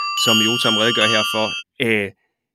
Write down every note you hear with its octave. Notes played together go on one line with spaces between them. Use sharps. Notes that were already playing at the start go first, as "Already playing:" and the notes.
Already playing: D6
F#7
F6 F7
F6
D6 E7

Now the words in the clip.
som Jotam redegør her for, øh,